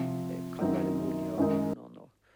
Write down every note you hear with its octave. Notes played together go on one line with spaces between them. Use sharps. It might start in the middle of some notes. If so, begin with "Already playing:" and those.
Already playing: C3 F3 C4
F#2 D#3 F#3 C4 D#4
F#2 D#3 G#3 D#4